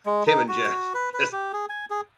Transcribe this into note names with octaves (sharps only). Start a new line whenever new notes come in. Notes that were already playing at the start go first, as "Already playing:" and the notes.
G#3
D#4
F#4
B4
B4
G4
G#4
G#5
G#4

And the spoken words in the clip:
Tim and Jeff.